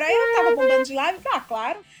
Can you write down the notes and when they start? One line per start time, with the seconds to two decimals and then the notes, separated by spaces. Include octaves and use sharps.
0.09 A#4
0.58 C5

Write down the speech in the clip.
Aí eu tava bombando de live, falei, ah, claro,